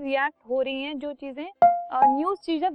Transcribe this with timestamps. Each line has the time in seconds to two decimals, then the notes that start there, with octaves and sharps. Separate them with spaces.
1.62 F5
2.02 G#5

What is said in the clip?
रिएक्ट हो रही हैं, जो चीज़ें न्यू चीज़ें